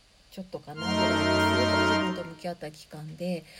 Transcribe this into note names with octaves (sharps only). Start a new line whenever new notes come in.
F#2 A3 D#4 A#4 C6 F6